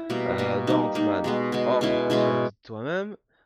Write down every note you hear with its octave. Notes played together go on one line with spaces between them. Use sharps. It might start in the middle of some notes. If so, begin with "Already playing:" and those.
Already playing: E4
B2 G3 A#3
B2 G3 A#3
G3 A#3 D#4
G3 A#3 D#4
B2 G#3 B3
B2 G#3 B3
B2 G#3 C#4 E4
B2 G#3 C#4 E4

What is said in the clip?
dans Ant-Man. Or, tu l'as dit toi-même,